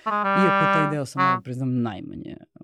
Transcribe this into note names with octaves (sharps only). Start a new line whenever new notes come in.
A3
G#3
G3
F#3